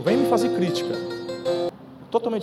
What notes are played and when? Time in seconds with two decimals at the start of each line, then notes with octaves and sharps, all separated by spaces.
0.07 A#2 F3 C4 A#4
0.41 A#4
0.67 D5
0.76 C5
0.94 A#4
1.10 A#4
1.29 C5
1.45 C3 F3 C4 C5